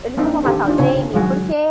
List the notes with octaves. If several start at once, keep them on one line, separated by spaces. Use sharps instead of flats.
A#3 C4 D4 D#4
D#3 C4 G4 A4 C5
D#3 D4 D#4 F4
C#3 C4 C#5
C#3 C4
D#3 F#3 G#3 F#4 G#4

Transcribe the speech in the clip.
Eles não vão matar o Jamie porque